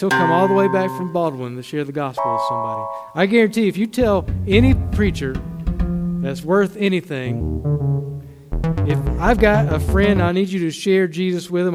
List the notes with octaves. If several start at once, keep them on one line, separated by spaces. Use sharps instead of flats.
C3
C#5 E5 G#5 A#5 B5 C#6
F2
F#2
G1
F2
E3
E3
E3
F3
F3
A#2
D#2
D3
C#3
E1
E3
G2
C#3
B1
E1
A#1
D3
F2
D2
G3
G#2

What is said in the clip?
He'll come all the way back from Baldwin to share the gospel with somebody. I guarantee if you tell any preacher that's worth anything, if I've got a friend, I need you to share Jesus with them.